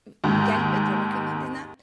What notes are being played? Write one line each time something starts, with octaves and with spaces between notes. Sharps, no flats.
D#2 G#2